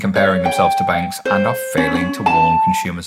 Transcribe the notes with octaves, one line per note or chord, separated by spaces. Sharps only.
C#5
G5
C5
C#4
C#4
A5